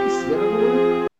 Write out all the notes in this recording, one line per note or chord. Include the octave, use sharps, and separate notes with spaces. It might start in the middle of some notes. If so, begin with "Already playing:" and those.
Already playing: F3 C4 G4
G#4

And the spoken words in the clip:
que cierran, pues, bueno.